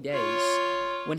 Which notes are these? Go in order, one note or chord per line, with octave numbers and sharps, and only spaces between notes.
F4 C#5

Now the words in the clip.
days, when